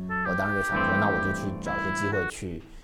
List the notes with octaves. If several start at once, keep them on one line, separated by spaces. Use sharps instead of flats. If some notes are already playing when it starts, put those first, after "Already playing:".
Already playing: F#2 F#3
A4
G4
G2 E3 A3 C4
E4
F#4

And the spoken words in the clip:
我当时就想说，那我就去找一些机会去。